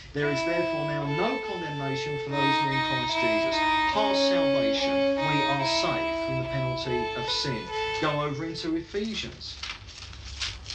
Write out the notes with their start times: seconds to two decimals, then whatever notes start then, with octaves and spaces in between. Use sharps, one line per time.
0.22 E4
1.05 A4
1.46 A4
2.30 D#4
2.71 D#4
3.13 E4
3.55 D#4
3.96 C#4
4.78 C#4
5.20 D#4
5.62 E4
6.46 E4
6.87 A4
7.28 B4
7.70 A4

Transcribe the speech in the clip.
There is therefore now no condemnation for those who are in Christ Jesus. Past salvation, we are saved from the penalty of sin. Go over into Ephesians.